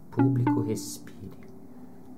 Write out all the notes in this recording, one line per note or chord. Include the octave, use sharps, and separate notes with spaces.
C#4
D4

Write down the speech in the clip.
público respire,